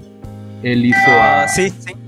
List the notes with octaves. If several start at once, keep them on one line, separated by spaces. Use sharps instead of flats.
G5 B6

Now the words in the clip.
Él hizo, Ah, a, sí, sí.